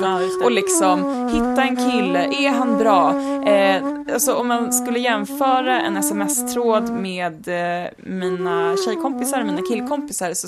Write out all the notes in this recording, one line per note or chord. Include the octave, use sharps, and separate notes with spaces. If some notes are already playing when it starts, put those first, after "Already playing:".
Already playing: F#4
G4
F#4
E4
D4
C#4
B3
A#3
B3
B3
C#4
D4
D4
D4
B3
B3
C#4
C#4
D4
C#4
D4
F#4
E4
D4
E4
D4
B3
A#3
F#4
F#4
G4
F#4
E4
B3
C#4
D4
F#4
B3
D4